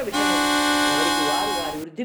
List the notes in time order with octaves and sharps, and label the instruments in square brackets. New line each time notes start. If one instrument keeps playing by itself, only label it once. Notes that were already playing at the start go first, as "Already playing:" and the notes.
[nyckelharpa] D4 [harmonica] F#4 C5 G#5